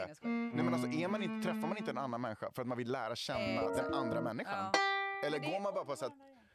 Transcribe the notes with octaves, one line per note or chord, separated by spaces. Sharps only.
A#3
B2
A3
E5
C#4
A#4
D#5
E4
E3
G4